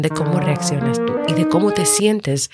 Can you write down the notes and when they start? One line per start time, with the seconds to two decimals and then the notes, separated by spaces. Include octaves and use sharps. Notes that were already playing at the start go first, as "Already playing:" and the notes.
0.10 D#3
0.21 D3
0.41 F#3
0.51 F3
0.81 A#3
1.09 B3
1.17 D4
1.26 D#4
1.70 G#4